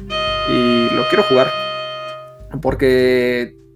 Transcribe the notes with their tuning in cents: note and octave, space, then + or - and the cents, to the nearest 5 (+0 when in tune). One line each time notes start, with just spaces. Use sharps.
F4 +0 D#5 +5